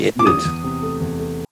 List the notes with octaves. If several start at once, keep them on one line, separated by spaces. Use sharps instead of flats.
D6
E2 D#6
E2
C3
A3
E2
A3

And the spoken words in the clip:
ändert.